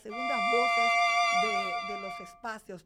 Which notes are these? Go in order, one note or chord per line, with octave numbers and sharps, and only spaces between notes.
F5 D6